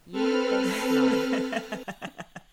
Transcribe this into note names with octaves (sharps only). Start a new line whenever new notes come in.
C4 A4 B4 F6